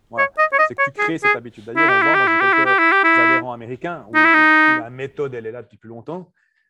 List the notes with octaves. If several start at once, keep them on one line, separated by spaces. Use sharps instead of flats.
C#5
D#5
C#5
D#5
C#5
G#4
G#4
E4
G4
E4
G4
E4
G4
E4
G4
E4
G4
E4
D#4
E4
D#4